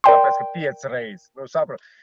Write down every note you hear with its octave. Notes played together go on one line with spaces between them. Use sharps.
A#4 D5 G5 C6